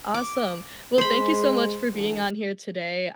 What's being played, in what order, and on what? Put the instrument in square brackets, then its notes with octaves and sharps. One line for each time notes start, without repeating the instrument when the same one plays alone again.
[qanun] D6
[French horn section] G#3 [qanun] C5 B5
[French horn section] D3 E3 G#4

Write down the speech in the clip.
Awesome. Well, thank you so much for being on here today.